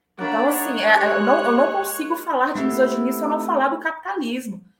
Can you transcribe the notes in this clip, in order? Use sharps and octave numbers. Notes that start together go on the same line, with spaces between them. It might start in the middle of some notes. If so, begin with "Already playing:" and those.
A#3 D4 A#4 C#5 F#5 B5
G#3 C#5 D#5 A#5 F#6
G4
A3 B3 C4 E4 G4 A4